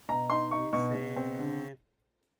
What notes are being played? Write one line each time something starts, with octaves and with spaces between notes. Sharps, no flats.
B2 A#5
D#4 C6
D#4 C#6
B2 C#6
B2
C4
D3